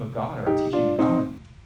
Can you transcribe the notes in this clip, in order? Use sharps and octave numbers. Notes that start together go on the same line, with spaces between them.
D#4 G4
D4 F4
C4 D#4